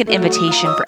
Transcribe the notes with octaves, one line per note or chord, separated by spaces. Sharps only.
A3 F#4
F#3
D#6
F4 A#5
C#5 D#5 E6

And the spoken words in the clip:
an invitation for